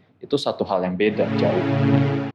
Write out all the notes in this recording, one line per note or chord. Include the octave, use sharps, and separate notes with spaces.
A2 C#3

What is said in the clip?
itu satu hal yang beda jauh Hmm.